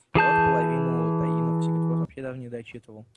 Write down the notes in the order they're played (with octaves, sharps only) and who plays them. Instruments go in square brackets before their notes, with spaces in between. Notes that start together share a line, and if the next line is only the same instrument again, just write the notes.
[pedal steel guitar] E3 G#4 A5 G6